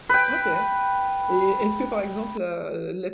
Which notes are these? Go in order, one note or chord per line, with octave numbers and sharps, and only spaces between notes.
B4 G5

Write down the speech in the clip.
Ok. Et est-ce que par exemple euh,